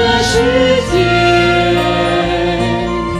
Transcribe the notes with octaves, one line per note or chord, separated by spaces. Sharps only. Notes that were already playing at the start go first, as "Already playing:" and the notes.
Already playing: F#5
F5
D#5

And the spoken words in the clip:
世界。